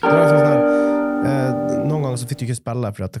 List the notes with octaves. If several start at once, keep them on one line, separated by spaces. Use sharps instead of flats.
B3 D4 G4 A#4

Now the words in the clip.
Det var liksom sånn her Eh, noen ganger så fikk du ikke spille fordi det